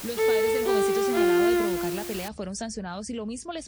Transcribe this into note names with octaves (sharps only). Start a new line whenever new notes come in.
A4
G4
F4